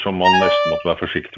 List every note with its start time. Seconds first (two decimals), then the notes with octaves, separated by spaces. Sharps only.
0.25 A#5
0.33 G#5
0.41 D5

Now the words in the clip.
som man nesten måtte være forsiktig